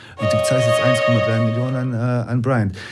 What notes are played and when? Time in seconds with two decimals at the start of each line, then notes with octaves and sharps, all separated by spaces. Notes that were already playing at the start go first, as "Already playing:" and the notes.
0.18 C#5 D#5